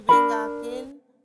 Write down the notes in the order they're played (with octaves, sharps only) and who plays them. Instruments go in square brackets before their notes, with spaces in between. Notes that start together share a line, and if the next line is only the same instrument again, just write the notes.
[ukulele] D4 A#4 B5